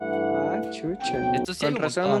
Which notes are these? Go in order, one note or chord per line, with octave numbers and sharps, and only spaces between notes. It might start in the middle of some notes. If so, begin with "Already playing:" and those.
Already playing: G2 E3 A3 F#5
B1 B2 F#3 C4 G5